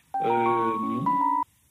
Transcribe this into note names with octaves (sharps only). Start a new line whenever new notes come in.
C#4 G5
A#5
A#3
C#6
E4 C#6
C#4
D4 B5
A#5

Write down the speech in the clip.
Euh,